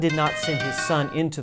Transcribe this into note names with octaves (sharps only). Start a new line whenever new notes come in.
C5
D#5
F#5
G4
F#4